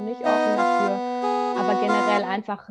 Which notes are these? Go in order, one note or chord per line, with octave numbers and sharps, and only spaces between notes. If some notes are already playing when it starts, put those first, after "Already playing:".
Already playing: B3
D#4 D#5
F4 F5
G#4
F#4
F4 F5
B3